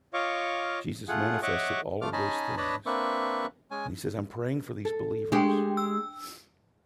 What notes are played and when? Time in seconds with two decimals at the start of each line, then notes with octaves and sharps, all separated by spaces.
0.14 F4 C#5 D#5 F5 C#6 D6
1.08 A3 F4 G#4 F#5
1.42 C#5 D#5 E5 F#5 C#6 D6
2.01 A3 F4 D6 F6
2.13 C#4 D#4 D#5 G#5 A5 B5
2.57 D4 B4 C#5 D#5 A5 B5
2.86 A#3 C4 D4 B4 E5 C#6
3.71 G#3 C#4 G#5
4.85 A4
5.32 G#3 D4 G4 G5
5.77 E6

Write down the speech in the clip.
Jesus manifested all of those things. And he says, I'm praying for these believers.